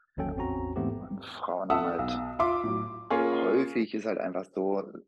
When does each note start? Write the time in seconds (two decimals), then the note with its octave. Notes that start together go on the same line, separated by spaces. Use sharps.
0.17 G1 D#2 F#3 C#4 A4 G5
0.36 A1 E2 C4 C#4 F#4 A#5
0.76 G#2 E3 A3 B3 C4 G4
1.70 A4 E5 F#5 A5 D#6 E6
1.99 B1 F5
2.39 F4 E5 C6 D6
2.64 A2 F#3
3.10 A#3 C#4 F4 G#4